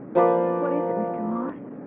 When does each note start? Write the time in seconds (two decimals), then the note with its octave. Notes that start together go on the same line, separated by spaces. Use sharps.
0.15 F3 A#3 B4 D5